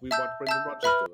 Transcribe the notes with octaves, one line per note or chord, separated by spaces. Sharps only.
E5 A5 E6 G6
E5 A5 E6 G6
B4 E5 B5 F6